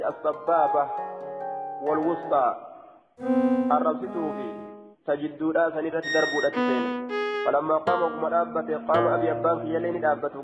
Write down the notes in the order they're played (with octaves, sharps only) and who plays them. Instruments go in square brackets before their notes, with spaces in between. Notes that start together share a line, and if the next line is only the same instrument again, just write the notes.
[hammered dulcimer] A#4
C6
G#5
G#4
F#3
D3
G5
E3
C#3
D#3
[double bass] B3 C4
G#3
[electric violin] A#6
B3
G#4
[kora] A#3
A#2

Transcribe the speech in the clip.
السبابة والوسطى الرمسته في تجدودا سنرة ضرب الأتي سين فلما قام قم دابته قام أبي أبان في يلين دابته